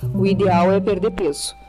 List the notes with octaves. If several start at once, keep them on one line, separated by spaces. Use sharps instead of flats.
B2
G3
F#3
A2
F#3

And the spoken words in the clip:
o ideal é perder peso.